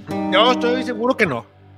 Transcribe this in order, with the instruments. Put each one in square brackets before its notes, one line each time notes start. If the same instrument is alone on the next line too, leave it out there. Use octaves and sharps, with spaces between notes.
[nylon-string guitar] G3 [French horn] D#4